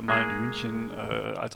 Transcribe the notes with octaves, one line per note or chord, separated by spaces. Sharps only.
G#3 A#3 G#4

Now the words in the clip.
mal ein Hühnchen äh, als